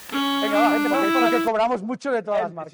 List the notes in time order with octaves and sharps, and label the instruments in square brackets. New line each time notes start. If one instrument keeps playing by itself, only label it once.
[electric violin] C#4
D4
E4